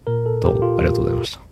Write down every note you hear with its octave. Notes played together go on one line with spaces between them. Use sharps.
A#2 A#4
A4
G4
F4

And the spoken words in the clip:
どうもありがとうございました。